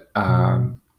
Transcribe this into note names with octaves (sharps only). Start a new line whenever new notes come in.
B2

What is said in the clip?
um,